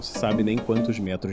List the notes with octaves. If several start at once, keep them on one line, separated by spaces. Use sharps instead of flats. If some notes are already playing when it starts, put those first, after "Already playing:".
C2 C3 D4 B4 G5 G#5
D#3 G3 G#3 A#3 C4 C#4
G#4 A#4 C#5 G5
A3 A#3 D4 D5 G5